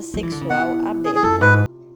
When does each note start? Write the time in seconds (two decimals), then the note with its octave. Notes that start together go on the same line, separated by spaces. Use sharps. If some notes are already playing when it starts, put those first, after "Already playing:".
0.14 F#3
0.23 E3
0.32 D3
0.41 C#3
0.50 B2 F#5
1.05 G#4
1.15 G#4
1.23 F#2 A4
1.41 G#2 B4